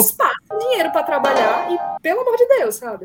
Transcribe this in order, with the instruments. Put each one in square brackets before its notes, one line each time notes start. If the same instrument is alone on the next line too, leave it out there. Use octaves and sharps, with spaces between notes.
[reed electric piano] D#5 G5
F5 G#5
G5 A#5
[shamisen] D#4
[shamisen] F4 [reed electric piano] F5 G#5
[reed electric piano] D#5 G5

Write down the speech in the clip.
espaço, dinheiro para trabalhar e, pelo amor de Deus, sabe?